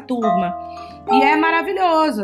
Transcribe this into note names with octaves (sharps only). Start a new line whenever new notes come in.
E5 F5 C6 D6 D#6
D6
G#4 G5 A5 E6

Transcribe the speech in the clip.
turma. E é maravilhoso,